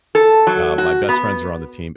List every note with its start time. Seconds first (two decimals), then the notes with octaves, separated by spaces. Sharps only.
0.15 A4
0.47 F#3
0.78 F#4
1.09 B3